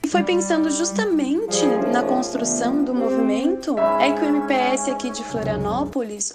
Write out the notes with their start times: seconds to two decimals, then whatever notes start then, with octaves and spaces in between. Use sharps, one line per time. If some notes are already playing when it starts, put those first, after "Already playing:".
0.13 G3
1.48 F3 G3 G#4
1.76 G#2 C#3 F3 A3 A#3 C#4
2.33 D3 F3 G3 A3 B3
2.97 C4 G4
3.77 G#2 C#4 C#5 E5 B5
5.29 C2 F#2 C#3